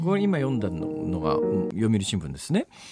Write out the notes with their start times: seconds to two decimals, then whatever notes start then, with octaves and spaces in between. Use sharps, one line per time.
0.18 D#4
0.39 D#3
0.59 D#4
0.80 D#3
1.01 D#3
1.22 A#3
1.42 F#3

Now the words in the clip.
これ今読んだのが読売新聞ですね。